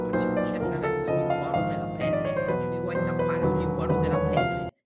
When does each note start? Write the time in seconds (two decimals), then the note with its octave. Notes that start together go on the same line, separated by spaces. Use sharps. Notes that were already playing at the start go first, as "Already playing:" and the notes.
Already playing: B1 A#2 F#3 A#4 B4
0.13 B1 A#2 F#3 C5
0.37 D5
0.60 D2 C#3 F3 A#4
0.84 A4
1.08 D2 C#3 F3 D#5
1.30 F5
1.54 A#1 G#2 D#3 F5
2.01 A#1 G#2 D#3 D#5
2.13 D5
2.25 C#5
2.37 C5
2.48 E2 B2 F#3 B4
2.95 E2 B2 F#3 C5
3.19 B4
3.42 E1 D#2 D3 F#3 B4
3.89 E1 D#2 D3 F#3 B4
4.13 C#5
4.37 D2 C3 F3 F5